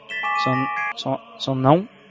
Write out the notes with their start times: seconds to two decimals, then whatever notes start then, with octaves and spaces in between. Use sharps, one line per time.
0.09 A6 B6 E7 G7
0.23 G#5 C#6 D6 B6 E7
0.35 D#7
0.53 A#6 D7 E7
0.77 G#6 C7 D7 D#7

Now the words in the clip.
Só, só, só não